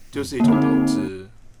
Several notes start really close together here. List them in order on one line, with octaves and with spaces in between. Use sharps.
A#3 D3 C4 D#4